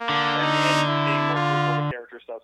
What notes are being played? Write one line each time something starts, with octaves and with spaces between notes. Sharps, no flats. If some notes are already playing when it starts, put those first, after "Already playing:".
Already playing: A#3
D3
D#4
E4
F4